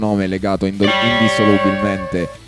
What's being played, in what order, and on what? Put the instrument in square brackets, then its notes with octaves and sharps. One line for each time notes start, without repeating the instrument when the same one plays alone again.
[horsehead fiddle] C#5 [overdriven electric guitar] D5 G5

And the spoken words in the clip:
nome è legato indol- indissolubilmente